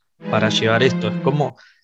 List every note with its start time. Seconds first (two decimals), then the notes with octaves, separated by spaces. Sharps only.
0.18 E3 G3 G#3 D#4 G#4 B4
0.63 F3 C5
1.11 E3